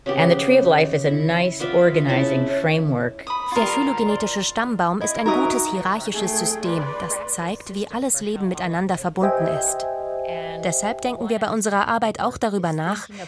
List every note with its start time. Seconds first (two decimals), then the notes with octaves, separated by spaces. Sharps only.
0.06 C#3 B3 G4
1.07 E4
1.60 B3 F4 D5 E5
2.09 C#3 E4 A5
3.27 B5 D#6
3.52 F4 A#4
4.06 D5 C6
5.01 E4 D#5
5.26 D#4 F#4 A#4 E5 A#5 D#6
6.12 A3 G#4 G5
6.63 B4 D5 C6
9.22 G4 C5 D#5 E5 G5 G#5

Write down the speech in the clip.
And the Tree of Life is a nice organizing framework der phylogenetische Stammbaum ist ein gutes hierarchisches System, das zeigt, wie alles Leben miteinander verbunden ist. Deshalb denken wir bei unserer Arbeit auch darüber nach,